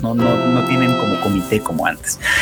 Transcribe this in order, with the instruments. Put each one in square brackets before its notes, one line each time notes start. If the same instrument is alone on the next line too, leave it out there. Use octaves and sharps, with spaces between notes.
[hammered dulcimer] C3 A#5 [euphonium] F3 [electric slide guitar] E4 G4 [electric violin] E5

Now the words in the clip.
no, no, no tienen como comité como antes.